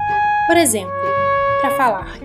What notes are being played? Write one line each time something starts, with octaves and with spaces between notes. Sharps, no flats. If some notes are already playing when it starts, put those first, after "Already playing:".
Already playing: G#5
C#5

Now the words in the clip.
Por exemplo, para falar